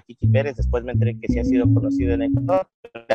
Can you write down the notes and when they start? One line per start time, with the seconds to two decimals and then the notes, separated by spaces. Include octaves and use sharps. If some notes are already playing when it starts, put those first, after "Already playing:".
0.23 A2
0.59 B1
0.94 A2
1.29 B1 B3
1.46 C4
1.64 A2 C#4
1.82 C#4
1.99 E1
2.34 B2